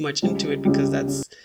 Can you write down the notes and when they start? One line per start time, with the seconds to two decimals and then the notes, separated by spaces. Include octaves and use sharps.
0.22 C#2 C#3 G3
0.65 C#2 C#3 G3
1.07 C#3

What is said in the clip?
much into it because that's